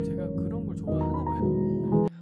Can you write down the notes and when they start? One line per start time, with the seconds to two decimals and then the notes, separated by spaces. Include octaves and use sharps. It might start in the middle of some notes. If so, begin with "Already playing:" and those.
Already playing: G#1 F#2 C#3 E3 A#4
0.18 C#5
0.35 G#1 F#2 C#3 E3
0.87 E1 E2 D#3 F#3 D#5
1.01 A#5
1.14 B5
1.26 A#5
1.40 E1 E2 D#3 F#3
1.92 E3 G#3